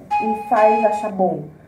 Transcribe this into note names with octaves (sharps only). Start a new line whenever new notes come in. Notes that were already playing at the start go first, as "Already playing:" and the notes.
G#5
G#5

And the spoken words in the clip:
me faz achar bom?